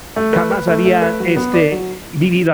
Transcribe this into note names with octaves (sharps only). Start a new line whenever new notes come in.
A3
B4
B4
A3
A3
B4
F#3
B3
D5
F#3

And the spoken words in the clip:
jamás había este, vivido